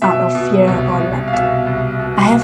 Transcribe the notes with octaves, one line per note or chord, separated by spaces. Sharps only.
B2 E5
B2
C2
C2
F5
B2 E5
C2
B2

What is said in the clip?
out of fear or lack. I have